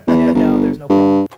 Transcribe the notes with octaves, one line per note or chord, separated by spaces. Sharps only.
E2
G1
G2